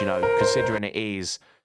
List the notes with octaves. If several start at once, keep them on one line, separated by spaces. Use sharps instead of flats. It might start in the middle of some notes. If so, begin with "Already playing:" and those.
Already playing: C5
A#4
C5
C5